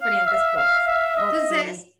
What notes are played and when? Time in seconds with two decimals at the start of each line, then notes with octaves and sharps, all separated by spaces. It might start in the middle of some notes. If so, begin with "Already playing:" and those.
Already playing: F5
0.26 E5
0.56 F5
0.87 E5
1.17 D#5